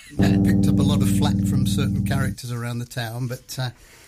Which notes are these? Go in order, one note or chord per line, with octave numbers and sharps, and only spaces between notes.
A#1 G2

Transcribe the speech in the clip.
we picked up a lot of flack from certain characters around the town, but uh,